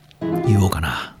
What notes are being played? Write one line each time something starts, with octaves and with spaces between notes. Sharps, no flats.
C3 E3 G#3 E4
F4
G4
G#3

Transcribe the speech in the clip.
言おうかな。